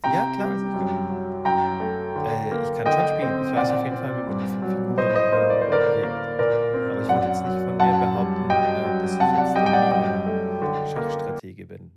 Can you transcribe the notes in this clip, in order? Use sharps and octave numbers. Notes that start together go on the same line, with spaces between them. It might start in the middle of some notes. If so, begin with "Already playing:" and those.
C3 G5 A#5
G3
F#2
F#3
F#2 G5 A#5
A3
D3
A#3
D3 D#5 G5
C4
A#2 D5 F#5
C4
G2
F#3
A2 C5 D#5
C5 D#5
A#3 C5 D#5
D5
C5
D3 A#4 D5
A#3
A#2 A#4 D5
C4
F#2 D5 F#5
F#3
F#2 F#5 A5
G3
G2 D#5 G5
F#3
C3 F#5 A5
D5 F#5
G3 D#5 G5
G5
D5 F#5
F#2 D#5 G5
A3
D3
A#3